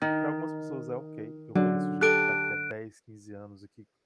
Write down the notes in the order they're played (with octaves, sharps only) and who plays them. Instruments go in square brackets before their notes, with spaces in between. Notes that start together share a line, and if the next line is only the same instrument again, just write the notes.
[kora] D#3 [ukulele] D#4
[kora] D3 [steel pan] F#3
[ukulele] G4 A4 [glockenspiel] F#6 D7